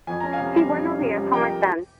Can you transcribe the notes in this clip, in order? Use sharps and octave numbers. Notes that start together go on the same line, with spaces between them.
F2 G#5
C#4 A#5
F5 G#5
C3
G3
F2
C#4
C3
G3
F2 G5 A#5
A#3